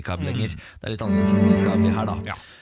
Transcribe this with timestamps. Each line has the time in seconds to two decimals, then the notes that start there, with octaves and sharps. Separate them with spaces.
1.00 G2 F#3 G3 A3